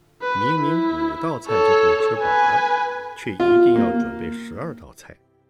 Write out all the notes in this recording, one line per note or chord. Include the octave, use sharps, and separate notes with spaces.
B4
E4
A4 C#5
B4 G#5
F4
A#3